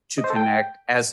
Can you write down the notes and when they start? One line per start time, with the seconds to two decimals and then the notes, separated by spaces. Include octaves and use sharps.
0.18 D#5
0.24 C5
0.30 A4
0.36 G5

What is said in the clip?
to connect as